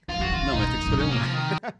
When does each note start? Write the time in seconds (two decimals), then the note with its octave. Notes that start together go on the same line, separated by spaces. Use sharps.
0.08 F#3 F4
0.19 F3 F#4
0.31 D#3 F4
0.43 C#3
0.54 A#2 D#4
0.65 G#2
0.76 F#2
0.87 A#2
0.99 C3 C#4
1.10 A#3
1.21 F3
1.33 D#3